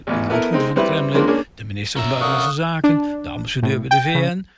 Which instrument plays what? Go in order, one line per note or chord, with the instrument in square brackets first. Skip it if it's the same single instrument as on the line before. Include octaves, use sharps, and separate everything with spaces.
[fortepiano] A1 E2 E3
B3 E4 A4 A#4
G#3 C4 D#4
G3 C4 E4 B4
C#3 G#3 A#3 C4 D4 F4
A#3 C#4 D4 G#4
[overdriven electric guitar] C#4 E5 [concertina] A#5
[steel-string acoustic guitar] D3 A#4 [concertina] F5 C#6 F#6 [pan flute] D#6
[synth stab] D4
A2
G5
C#3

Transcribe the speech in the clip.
De woordvoerder van het Kremlin, de minister van Buitenlandse Zaken, de ambassadeur bij de VN.